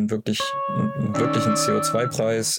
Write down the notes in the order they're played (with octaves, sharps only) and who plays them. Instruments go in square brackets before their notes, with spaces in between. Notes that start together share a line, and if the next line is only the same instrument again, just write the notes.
[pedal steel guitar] C#5
[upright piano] D#3 C#4 [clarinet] D5 [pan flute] E6